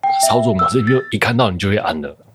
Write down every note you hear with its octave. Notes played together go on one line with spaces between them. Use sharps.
G5
E5
E6
A6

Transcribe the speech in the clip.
操作模式，比如一看到你就会按了，